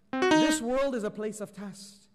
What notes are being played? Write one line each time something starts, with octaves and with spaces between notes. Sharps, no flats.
C4
F#4
D#4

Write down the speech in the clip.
this world is a place of test.